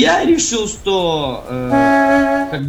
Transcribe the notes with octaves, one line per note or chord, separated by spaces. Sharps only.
C#4 E5 G#5